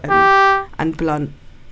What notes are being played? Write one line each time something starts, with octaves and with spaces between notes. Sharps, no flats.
G4